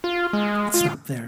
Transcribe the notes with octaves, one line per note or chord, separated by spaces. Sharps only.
F4
G#3
F4